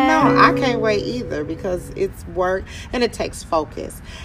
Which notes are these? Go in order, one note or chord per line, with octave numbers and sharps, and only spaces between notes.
C#3 B3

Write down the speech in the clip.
I know. I can't wait either because it's work and it takes focus.